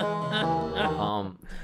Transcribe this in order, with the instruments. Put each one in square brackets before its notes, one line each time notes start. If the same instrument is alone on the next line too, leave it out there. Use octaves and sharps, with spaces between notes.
[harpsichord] E3 [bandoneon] G#3
[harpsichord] C#3
[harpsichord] D#2 [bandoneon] E3
[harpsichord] D#2
[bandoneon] D#3 [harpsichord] E3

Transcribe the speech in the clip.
um,